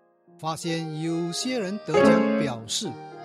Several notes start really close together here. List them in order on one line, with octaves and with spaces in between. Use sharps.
G#4 C#5 C#4 A3 C5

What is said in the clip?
发现有些人得奖表示，